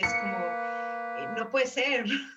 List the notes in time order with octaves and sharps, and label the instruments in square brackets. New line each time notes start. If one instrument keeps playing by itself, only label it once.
[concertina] A#3 B4 [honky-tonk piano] C#7